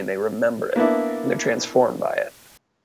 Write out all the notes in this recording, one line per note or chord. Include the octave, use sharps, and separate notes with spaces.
A#3 B3 D4 E4